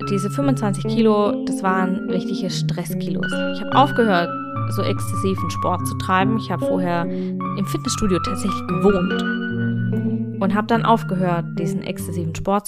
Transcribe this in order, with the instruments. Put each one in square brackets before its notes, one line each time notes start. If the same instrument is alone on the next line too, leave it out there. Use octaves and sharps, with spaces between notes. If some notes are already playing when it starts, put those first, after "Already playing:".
[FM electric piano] C#3 E6
C#3
A3
C4
G3 F6
A#3
D#3
F#3
F#6
C#4 F6
C3 F#6
F#6
C#4 E6
A2 D6
G2 D6
G2 C#6
C3
C3
C#4
F#3
C#6
C#3 D6
F#2 E6
D#6
E6
B3 D#6
D6
F#3 D#6
F6
A#3 F#6
A#2
A3
A3
D#3 F6
D#3
G3
G2